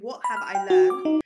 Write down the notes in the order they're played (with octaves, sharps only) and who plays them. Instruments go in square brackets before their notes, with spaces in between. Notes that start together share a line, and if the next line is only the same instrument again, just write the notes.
[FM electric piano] B5
F6
G5
F#4
D6
D#4